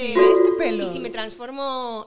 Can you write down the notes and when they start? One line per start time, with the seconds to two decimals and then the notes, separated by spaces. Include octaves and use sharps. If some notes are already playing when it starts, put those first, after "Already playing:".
0.15 F4 F#4 A4 D5